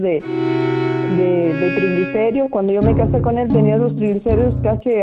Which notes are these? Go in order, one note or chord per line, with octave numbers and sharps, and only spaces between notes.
C3 E4 F#4
C#4
G#1 F2 C#3 C#4
D3 G#3 C#4
C#2 F#2 B2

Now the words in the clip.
de, de, de triglicéridos. Cuando yo me casé con él tenía los triglicéridos casi